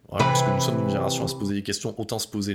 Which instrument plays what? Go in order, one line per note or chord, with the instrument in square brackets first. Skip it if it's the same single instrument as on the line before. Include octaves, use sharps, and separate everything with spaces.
[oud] C3 E3 B4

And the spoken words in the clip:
Voilà, parce que nous sommes une génération à se poser des questions, autant se poser